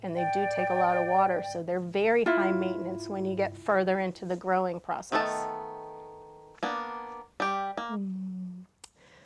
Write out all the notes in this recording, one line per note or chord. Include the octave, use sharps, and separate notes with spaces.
D5 G5
E4 F4
D#3 A3 B3 A4 A5
A#3 B3 D4
G3 G4
A#3